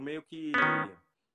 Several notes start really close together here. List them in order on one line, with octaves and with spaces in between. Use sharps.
B3 C#4 D#3